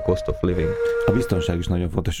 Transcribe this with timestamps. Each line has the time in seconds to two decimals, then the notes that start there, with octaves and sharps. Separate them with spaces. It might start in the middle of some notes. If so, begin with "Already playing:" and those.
Already playing: D#5
0.53 A#4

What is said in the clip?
cost of living. A biztonság is nagyon fontos,